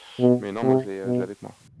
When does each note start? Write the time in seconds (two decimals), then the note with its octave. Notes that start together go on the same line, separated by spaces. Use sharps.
0.19 B2
0.63 C3
1.05 B2